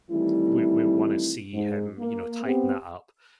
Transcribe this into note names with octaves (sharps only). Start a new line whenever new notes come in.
D#3 E3 G3 A3 C4 E4
G#2
A#3
B3 C4 G4